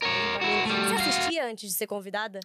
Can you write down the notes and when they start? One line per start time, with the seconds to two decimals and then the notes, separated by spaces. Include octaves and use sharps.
0.02 A#4 C#5
0.41 E4 F#4
0.65 G3 A3
0.97 F#4 F5